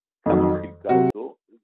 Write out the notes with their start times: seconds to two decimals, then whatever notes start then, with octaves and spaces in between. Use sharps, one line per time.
0.26 F2 D#3 F#3
0.89 C3 F#3 F#4